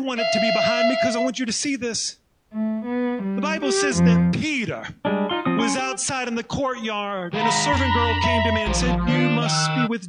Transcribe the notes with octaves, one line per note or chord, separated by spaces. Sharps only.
E5 F5
A3
B3
G3
G4
F2 F3
G3 G#3 D4
D#4 F4 C6
F3 C4 D#6
C#4 C6
G4
D#3 G#3 F5 A#5 B5
F2 D4 G5 A5
E5
A#1 D#3 F3 F4 G4
D#3 D4
D#5 G5 E6 F#6